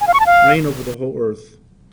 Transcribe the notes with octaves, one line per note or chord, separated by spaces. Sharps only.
G#5
F5
C#6
A5
F5